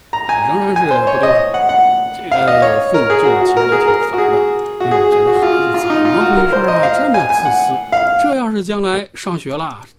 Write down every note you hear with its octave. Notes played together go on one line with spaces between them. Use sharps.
A#5
G#5
G#5
C5
C#5
D#5
F#5
F#5
F5
D#5
C#5
A#4
G#4
F#4
F#4
A#4
G#4
A#4
F#4
G#4
F#4
G#4
G#4
F#4
F4
F4
D#4
F4
F#4
A#4
C5
D#5
F5
G#5
G#5
F#5
F5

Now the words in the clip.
呃，仍然是不丢手。这个父母就其实也挺烦的。哎呦，觉得孩子怎么回事啊？这么自私。这要是将来上学了，